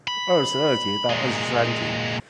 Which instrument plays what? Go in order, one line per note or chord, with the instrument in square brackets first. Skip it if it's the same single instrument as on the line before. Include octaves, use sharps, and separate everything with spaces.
[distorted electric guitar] B5
A#2 G#3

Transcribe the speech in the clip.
二十二节到二十三节，